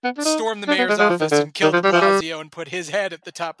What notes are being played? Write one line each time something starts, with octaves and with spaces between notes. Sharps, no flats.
B3
D4
D#4
D4
B3
G#3
G#3
F3
D#3
D3
D#3
F3
G3
F3
G3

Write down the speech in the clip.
storm the mayor's office and kill de Blasio and put his head at the top